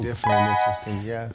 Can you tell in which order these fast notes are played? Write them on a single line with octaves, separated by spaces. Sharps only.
G#5 B5 D#5 F#5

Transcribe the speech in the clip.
different and interesting. Yeah.